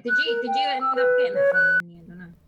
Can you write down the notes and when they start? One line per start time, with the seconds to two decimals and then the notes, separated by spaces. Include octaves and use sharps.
0.09 F#6
0.27 A#4
0.47 G5
0.81 E6
0.95 B4
1.35 C#5
1.54 F#6